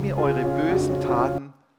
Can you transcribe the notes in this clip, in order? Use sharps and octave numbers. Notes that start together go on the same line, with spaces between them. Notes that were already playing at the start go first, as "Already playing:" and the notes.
Already playing: C#2 C#3
F4 G#4
C#4 F4
F2 C#3 D4 F#4
C#4 F4
C#4 F4